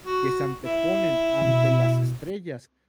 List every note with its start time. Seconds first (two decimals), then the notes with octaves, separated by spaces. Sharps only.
0.05 F#4
0.64 E4
1.42 B2